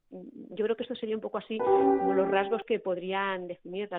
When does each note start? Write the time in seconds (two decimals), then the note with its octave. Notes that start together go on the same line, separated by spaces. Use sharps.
1.59 B4
1.66 G4
1.74 C#4
1.81 G4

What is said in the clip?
Yo creo que esto sería un poco así como los rasgos que podrían definirla.